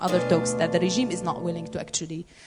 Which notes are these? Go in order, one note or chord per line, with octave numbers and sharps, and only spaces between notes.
D2 B2 D4 F4